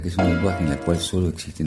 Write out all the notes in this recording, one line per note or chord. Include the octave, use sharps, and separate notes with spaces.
A#3 C#4 D#4 E4 F5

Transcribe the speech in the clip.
que es un lenguaje en el cual solo existen